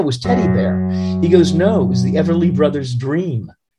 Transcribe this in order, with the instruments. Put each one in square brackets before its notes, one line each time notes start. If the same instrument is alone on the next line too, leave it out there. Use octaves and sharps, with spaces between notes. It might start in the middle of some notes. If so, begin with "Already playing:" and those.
[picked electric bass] F#2 F#3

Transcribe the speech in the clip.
it was Teddy Bear." He goes, "No, it was the Everly Brothers' Dream."